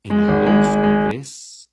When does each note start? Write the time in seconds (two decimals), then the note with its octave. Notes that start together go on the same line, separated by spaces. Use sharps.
0.10 G#3
0.28 G#1
0.46 G#3
0.65 G#3
0.84 G#3